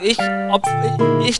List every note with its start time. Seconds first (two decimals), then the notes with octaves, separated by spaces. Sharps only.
0.18 G3 D5 F5
0.64 A#2 D3 A4 G5
0.99 D#3 A#3 E4 G#4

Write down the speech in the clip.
ich, ob, ich, ich